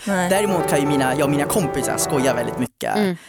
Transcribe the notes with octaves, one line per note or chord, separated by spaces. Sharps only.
F#1 F#5
A4
E2 D#3 F#3
G4
F#1 A4
E2 D#3 F#3
F#1 G4
E4
E2 D#3 F#3 F#4
B4
A4
F#1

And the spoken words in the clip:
Nej. Däremot kan ju mina, jag och mina kompisar skoja väldigt mycket.